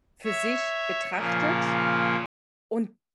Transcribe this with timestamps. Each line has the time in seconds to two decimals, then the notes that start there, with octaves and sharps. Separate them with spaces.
0.24 C#5 E5
1.16 A#2 C#3 F3 A#3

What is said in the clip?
für sich betrachtet und